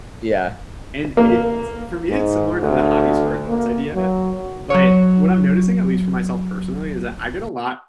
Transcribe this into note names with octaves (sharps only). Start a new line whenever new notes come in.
A#3
G#2
D2
A#3
F#3
F#3 C#5